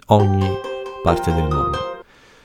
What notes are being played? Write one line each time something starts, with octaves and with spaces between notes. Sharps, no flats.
G4 G5
C5
C5
C5
F4 A#4 G5
C5
D#6
C5